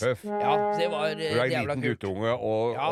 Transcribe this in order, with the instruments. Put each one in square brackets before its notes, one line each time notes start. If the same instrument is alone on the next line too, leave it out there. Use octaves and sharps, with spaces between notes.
[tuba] G#3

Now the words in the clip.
tøff. Ja, det var uh, Du er en liten guttunge, og, Ja.